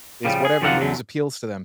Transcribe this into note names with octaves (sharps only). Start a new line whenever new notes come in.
C#3 F3 G3
G#4
F#2 D#3 F3 D5 F5 F#5
E2 D3 F#3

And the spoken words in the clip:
is whatever news appeals to them.